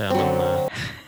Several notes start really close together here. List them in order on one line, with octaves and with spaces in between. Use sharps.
C4 F#3 D3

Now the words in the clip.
Ja, men eh,